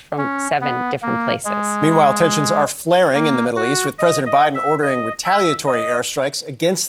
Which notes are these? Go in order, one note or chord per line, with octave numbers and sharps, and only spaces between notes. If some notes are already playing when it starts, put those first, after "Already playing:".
C#4
B3
A#3
G#3
A#3
F#4
D#5
D#5
E5
D#5
E5
D#5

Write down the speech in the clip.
from seven different places. Meanwhile, tensions are flaring in the Middle East, with President Biden ordering retaliatory airstrikes against